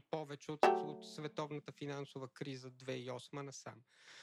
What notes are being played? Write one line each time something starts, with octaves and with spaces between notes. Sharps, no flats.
F#3 A3 G4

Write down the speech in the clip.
повече от, от световната финансова криза 2008 насам.